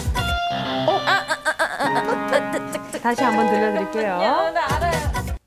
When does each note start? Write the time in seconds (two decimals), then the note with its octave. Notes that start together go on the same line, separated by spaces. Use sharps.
0.19 F5
0.50 C2
0.65 C3
0.90 D5
1.83 B1 C#3 G#3 A#5
3.18 D#4 B4 G#5